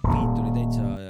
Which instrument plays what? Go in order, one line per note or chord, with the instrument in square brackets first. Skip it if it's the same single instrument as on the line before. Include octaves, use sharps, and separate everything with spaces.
[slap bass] D#1